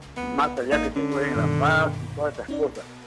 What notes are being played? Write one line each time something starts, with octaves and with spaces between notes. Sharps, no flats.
B3
A1 A#3 D#4 F5
D3 C#4
G2 B2 D#3
C#4 D#4 D5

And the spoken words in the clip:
más allá que se jueguen La Paz y todas estas cosas.